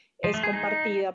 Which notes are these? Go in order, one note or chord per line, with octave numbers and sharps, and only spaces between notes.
F3
A3
G#4
D#4